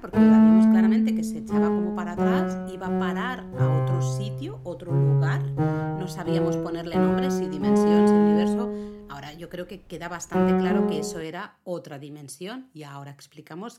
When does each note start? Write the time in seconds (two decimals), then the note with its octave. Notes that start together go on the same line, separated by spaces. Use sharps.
0.14 A3
1.50 G#3
2.18 F#3
2.86 F#3
3.54 C3
4.89 C#3
5.58 D#3
6.26 E3
6.94 F#3
7.63 G#3
10.34 F#3
10.69 G#3